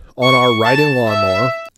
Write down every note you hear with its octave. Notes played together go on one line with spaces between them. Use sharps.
C#6
A5
E5